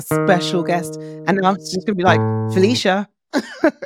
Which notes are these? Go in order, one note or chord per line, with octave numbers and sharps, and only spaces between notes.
D#3
A2